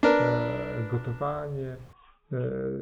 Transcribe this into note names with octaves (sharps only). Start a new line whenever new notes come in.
D4 A#4 B4